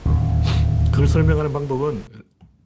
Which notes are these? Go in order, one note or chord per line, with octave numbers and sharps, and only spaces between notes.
D1 D#2 C#4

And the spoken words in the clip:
그걸 설명하는 방법은